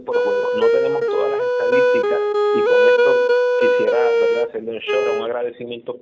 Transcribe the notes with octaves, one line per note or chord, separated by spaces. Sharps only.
B4
A#4
A#4
G#4
B4
B4
G#4
G#4
B4
B4
B4
B4
B4
A#4
G#4